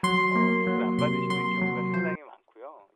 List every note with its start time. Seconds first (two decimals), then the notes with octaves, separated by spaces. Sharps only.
0.03 F#3 C6
0.35 A#3
0.67 F#3
0.98 C3 C6
1.30 F#3 C6
1.61 F#3
1.94 F3 C5